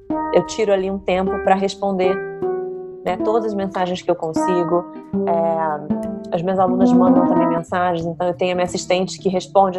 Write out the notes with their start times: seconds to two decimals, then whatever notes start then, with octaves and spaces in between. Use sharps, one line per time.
0.10 D#4
1.27 G4
2.04 G4
2.42 F#4
3.20 E4
4.36 D#4
5.13 G3
5.90 A3
6.68 B3
6.81 B3
6.93 B3
7.07 C4
7.16 D#4
7.26 D#4
7.36 E4